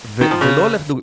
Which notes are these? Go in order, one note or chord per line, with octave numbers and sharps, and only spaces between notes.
D#3
F3
C#3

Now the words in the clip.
ו- ולא הולך דוג-